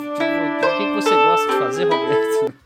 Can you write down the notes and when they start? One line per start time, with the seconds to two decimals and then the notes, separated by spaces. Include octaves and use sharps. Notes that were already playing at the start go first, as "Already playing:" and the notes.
Already playing: D4
0.20 E4
0.63 C5
1.06 A4
1.49 C4 G4
1.77 G#4
1.91 E4
2.06 A4